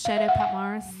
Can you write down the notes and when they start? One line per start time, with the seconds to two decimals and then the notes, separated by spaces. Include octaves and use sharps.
0.05 F5
0.17 E5
0.28 F#5
0.40 G#5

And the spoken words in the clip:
Shout out Pat Morris.